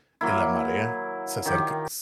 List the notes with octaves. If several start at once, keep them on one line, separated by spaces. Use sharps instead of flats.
F#3 A#3 E4
D#3 G4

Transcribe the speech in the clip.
en la marea se acerca,